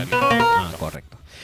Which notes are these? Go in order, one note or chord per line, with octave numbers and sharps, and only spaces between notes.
B3
C#4
A#3
A#4